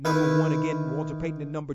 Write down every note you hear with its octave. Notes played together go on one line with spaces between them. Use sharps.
D#3 E4 B4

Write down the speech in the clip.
number one. Again, Walter Payton at number